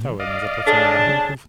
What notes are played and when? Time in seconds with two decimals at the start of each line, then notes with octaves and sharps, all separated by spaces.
0.20 D5 D#5 F5
0.67 D4 G#4 A4 C#5 A5